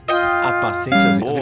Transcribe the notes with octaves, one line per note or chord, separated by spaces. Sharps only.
F4 D#5 G5
G3 C#4 F5